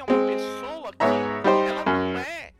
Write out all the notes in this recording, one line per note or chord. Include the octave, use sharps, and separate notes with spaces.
G#3 C4
G#2 B3 C#5 E5 A#5
G3 D#4 G4 C5
F#2 C#4